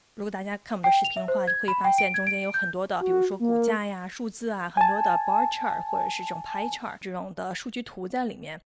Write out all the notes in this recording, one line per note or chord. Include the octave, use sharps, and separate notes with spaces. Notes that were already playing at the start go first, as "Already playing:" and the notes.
G5
F7
E5
C5
G#6
B5
G5
D7
G#6
D7
G6
F#4
A#3
G#5 A5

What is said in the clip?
如果大家看我们的视频的话，就会发现中间有很多的，比如说骨架呀、数字啊，很多的 bar chart 或者是这种 pie chart 这种的数据图在里面。